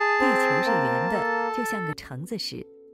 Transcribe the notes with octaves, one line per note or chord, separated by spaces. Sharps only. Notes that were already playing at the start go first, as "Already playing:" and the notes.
Already playing: G#4 A5
C4
A#3
A4